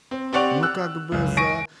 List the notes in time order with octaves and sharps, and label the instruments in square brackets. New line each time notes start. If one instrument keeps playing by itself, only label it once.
[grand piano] C4
C4 G4 D5 F#5 C#6 F7
E6 F#6
C#2 F#2
G#5 C#6 A#6 D7